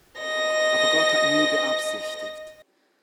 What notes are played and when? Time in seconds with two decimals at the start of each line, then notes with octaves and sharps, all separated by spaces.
0.19 D#5 A#6